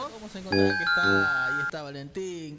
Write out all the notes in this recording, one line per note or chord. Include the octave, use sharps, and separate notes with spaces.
G2 G#5 G#6
G6
F6
G2 F6